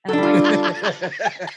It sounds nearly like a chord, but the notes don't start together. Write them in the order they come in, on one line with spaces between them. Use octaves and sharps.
A4 D4 G3 F4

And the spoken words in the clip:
And I'm like